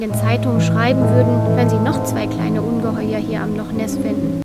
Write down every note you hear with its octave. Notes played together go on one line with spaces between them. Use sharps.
A2 G#3
E3
G#3
A2 A3
E3 A3
G#2 C4
E3
G#2 B3
E3
G2 C4
C#4
C4
E3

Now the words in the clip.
den Zeitungen schreiben würden, wenn sie noch zwei kleine Ungeheuer hier am Loch Ness fänden,